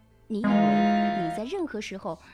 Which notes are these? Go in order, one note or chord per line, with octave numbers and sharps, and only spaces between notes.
E3 G#3 D#4 F4